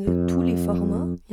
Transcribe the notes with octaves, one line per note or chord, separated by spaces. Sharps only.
F2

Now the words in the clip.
de tous les formats. Il